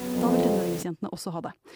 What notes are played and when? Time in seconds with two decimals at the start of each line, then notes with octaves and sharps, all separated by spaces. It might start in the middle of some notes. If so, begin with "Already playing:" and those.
Already playing: C#3 F#3 B3
0.12 F2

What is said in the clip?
da vil tenåringsjentene også ha det.